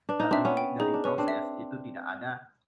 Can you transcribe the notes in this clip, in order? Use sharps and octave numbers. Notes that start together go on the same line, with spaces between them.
D4 B4
D#4
C4 D4 E5
B3 C#4
G5
D#4 G#4
D4
C#4 B4
C4 D4
E5